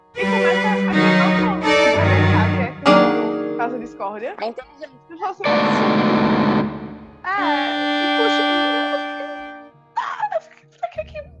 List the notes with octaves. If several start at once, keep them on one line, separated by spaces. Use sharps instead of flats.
G3 B4
D#3 F#3 D#4
D#4 A4 D5
G2 D#3 F#3
D#3 F#3 A#3 D4 G#4
G#2 B2 D3 A3 A4 D5
D4 G5